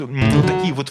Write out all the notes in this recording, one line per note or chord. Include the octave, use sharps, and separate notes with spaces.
A2
D3
F#3